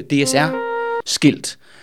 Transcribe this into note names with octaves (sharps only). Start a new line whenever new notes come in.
C4
A#4